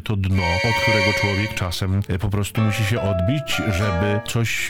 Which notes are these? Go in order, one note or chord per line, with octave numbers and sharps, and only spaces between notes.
C#5 A#5 G6 B6 C#7 D7
C4 C#5 D5
E4
F#4 D5 F5
A#3 D5 G#5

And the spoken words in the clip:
to dno, od którego człowiek czasem e, po prostu musi się odbić, żeby coś